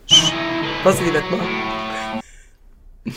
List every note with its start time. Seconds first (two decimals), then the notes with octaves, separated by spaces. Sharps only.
0.11 E3 D#4
0.28 E4 D#5
0.62 D3 B4
0.98 F#3
1.42 A2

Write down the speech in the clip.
Chut. Je pense que c'est des vêtements.